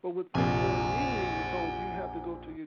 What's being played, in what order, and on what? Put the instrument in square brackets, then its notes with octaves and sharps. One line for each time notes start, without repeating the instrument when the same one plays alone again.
[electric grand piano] A#1 F2 C3 [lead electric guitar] F#5 G#5